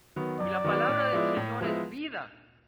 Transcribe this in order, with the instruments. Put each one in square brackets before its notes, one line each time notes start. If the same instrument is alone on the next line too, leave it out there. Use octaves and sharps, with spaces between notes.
[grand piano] D#3 F#3 B3
[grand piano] F#2 [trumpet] D5
[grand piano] D#3 F#3 B3
A2
F3 G#3 B3 E4
A2
F3 G#3 B3 E4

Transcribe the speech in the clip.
y la palabra del Señor es vida,